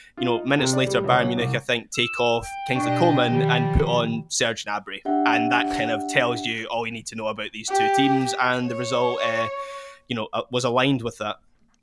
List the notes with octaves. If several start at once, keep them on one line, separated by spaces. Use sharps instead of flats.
F4
D#4
C3
D5
G3
C#2
F#3
C2
E6
G5
B2 D4 G4 D#5 C#6
D#3 F3 G3 G4
D4 G4 E5 F#5
G4
C#5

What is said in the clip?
you know, minutes later, Bayern Munich, I think, take off Kingsley Coman and put on Serge Gnabry, and that kind of tells you all you need to know about these two teams, and the result, uh, you know, uh, was aligned with that.